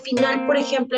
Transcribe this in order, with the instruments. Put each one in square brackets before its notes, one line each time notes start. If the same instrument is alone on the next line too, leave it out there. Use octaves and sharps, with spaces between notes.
[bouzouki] A#3 C4